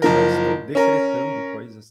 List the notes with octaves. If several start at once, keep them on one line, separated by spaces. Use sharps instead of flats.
F#1 F3 A#4
C#4 A#4